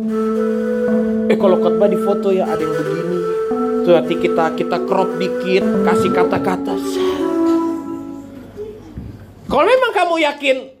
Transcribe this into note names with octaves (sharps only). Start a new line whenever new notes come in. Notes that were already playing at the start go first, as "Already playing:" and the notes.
Already playing: A3
A4
B4
A3
A3 A4
A4
A4
B4
G4
A4
B3
A4
F#4
G4
A4
B4
A3 A4
G3
A3
B3
C#4
G4
G4
F#4
D4
C#4 E4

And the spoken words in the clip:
Eh kalau khotbah di foto ya ada yang begini. Tuh nanti kita kita crop dikit, kasih kata-kata. Kalau memang kamu yakin